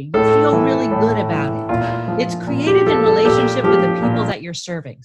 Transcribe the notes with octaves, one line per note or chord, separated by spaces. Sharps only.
A2 A4
E3
A2
E3
A#2 F4
F3
A#2
G4
F3 A4
A4
A#2 G4
F3 G4
A#2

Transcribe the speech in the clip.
You feel really good about it. It's created in relationship with the people that you're serving.